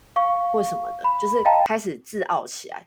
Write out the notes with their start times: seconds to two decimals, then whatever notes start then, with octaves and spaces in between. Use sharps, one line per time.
0.16 F5 C#6
1.04 B5
1.45 D#5 F5 G5 A5 A#5